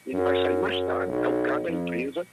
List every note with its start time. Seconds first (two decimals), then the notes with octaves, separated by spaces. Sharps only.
0.13 F#2
0.65 F#2
1.08 B1
1.68 F2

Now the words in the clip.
ele vai sair mais tarde. Então, à empresa